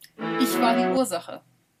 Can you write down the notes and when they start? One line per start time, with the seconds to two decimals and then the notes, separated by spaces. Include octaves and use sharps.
0.20 E3 A3 E4
0.50 F#3 B3 E4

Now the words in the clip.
Ich war die Ursache.